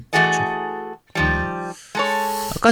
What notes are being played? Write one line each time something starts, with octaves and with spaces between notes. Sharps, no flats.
E3 A3 F#4 G#4 A4 D#5
D#3 F3 G3
G#3 A4 C#5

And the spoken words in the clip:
그렇죠. 아까